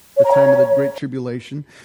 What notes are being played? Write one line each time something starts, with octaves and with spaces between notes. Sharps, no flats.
C#5
A#5
C#5